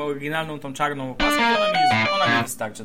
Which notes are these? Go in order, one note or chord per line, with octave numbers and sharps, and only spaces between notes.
D4
A#3
D#5
F#5
A2
D5
A#2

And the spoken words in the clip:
oryginalną tą czarną opaskę i ona mi, ona mi wystarczy